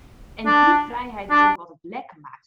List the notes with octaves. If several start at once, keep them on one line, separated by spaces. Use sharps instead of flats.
D4
D4